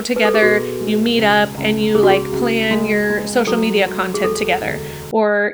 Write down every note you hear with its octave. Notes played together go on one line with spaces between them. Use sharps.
B4
A4
G#4
B2 F#4
G#3
C#2
C#2
C#2 G#4
F#4
G#4
C#2
G#3
G#3
F#3 A4
F#3
G#4
E1 A4
D2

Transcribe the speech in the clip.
together, you meet up, and you like plan your social media content together, or